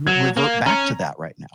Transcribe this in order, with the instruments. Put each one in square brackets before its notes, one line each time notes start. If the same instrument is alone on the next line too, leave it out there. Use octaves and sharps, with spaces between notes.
[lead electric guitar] F#3 [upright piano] G#6
[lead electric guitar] A#3
[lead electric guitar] C#4 [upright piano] A#5